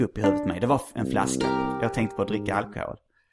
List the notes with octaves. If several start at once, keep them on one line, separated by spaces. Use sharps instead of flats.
D4
C2
G4 A#4
G#2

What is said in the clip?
upp i huvudet mig, det var en flaska. Jag tänkte på att dricka alkohol.